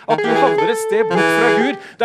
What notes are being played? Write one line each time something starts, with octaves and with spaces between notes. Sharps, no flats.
D#3
G#4
E3 G4
G#4
G#4
A4
F3
E3 G#4
G#4
G4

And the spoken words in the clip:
at du havner et sted bort fra Gud Det